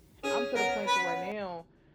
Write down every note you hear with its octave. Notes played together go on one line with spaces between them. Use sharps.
C#4 G#4
B3 A#4
B4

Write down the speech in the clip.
I'm to the point to where now,